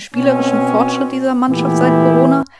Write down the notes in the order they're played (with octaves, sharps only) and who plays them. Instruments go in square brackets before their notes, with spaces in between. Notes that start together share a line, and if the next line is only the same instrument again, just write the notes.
[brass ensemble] B2 C4 C#4
A#2 E3 A3 B3 E4 G4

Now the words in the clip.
spielerischen Fortschritt dieser Mannschaft seit Corona?